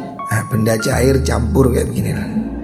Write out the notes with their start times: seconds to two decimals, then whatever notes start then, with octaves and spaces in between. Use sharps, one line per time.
0.19 C#6
0.80 F6
0.93 D#2